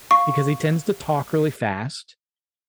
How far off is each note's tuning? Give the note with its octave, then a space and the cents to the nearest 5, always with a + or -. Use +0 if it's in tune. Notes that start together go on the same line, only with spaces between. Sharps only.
F5 +0 C#6 +0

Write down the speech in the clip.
because he tends to talk really fast.